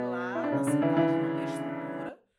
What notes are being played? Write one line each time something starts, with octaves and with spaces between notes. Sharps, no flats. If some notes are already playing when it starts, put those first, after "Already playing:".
Already playing: B2 B3
E4
D4
C#3 C#4
D3 D4
E3 E4
E3 E4